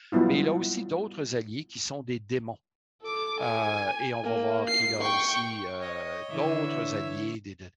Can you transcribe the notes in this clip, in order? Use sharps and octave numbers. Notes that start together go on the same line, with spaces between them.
F#3 G3 B3 E4 F4
A4 D6
G#5
A#3
C7
G5 C#6
C#5 D#5
D3 E3 E5